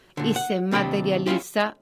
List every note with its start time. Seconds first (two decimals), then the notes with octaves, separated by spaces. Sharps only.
0.17 A#2 D3
0.36 F#5
0.71 D#2 C3 D4 D#5 G5 B5
1.26 C#4 D4 E4 F4 G4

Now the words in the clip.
y se materializa